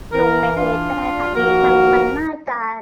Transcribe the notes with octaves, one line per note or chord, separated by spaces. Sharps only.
E3 A#4
D4 F4
D#2 F3 A#3 F#4 A#4